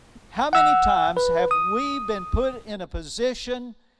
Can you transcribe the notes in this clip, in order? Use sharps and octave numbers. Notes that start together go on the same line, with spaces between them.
F#5 E6
B4
D#6